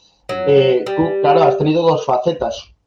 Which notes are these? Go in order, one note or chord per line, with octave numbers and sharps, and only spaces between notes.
F#3
G3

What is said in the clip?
eh, tú, claro, has tenido dos facetas.